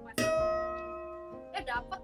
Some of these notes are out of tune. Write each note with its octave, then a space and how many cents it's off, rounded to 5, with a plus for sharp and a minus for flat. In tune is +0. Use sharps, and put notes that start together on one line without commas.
D#5 +40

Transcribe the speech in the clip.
pasang. Eh dapat